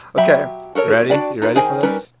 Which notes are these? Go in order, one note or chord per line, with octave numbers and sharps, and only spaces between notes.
F#3 G4 E5 B5
F#4 A4 A#4 C#5
D4 F#4 A4 D5 G5
D#4 F4 B4
D#3 G#4 C5 G5 G#5
G3 C#4 D#4 A#4 B4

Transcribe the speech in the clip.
okay. Ready? You ready for this?